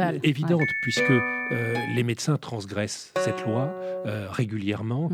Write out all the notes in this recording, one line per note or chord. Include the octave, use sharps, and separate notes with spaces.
A6 C#7
B3 D5 A6 D7
G#5
F#3 C#5